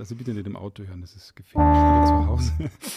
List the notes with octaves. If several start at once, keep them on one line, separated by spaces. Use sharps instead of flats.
D#2 D4